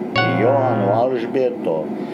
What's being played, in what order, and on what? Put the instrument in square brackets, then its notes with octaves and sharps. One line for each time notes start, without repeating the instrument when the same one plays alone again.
[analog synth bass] A#2 [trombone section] C#3 C4 F4 [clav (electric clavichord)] C#5 F#5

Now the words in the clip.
Joano, Alžběto,